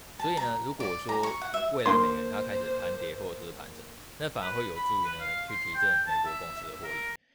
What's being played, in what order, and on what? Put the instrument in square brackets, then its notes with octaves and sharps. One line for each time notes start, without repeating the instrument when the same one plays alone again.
[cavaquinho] A5
A#5
D5
A#5
C#6
F#5
E5
[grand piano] D3 A#3 [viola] C5 [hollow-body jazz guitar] C6
[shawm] B4
B5
B4
F5
C6
G5
A5
E5
E5
A#4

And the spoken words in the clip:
所以呢，如果说未来美元它开始盘跌或者说是盘整，那反而会有助于呢去提振美国公司的获利。